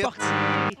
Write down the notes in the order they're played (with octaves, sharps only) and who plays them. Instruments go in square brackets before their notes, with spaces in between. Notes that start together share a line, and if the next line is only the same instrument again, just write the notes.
[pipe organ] G#2 D#3 G3 B4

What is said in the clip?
apporter.